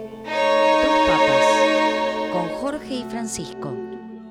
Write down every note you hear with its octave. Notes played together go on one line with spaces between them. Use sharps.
D#4 C#5